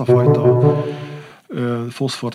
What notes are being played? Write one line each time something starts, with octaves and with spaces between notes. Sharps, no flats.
B2
D3
B2
D3